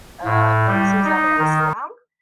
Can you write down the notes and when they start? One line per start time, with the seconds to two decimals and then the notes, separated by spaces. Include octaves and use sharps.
0.25 A2
0.67 G3
1.04 D#4
1.38 D#3